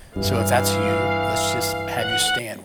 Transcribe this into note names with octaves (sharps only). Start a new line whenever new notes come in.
G2 E3 F5
F#5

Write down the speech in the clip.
So if that's you, let's just have you stand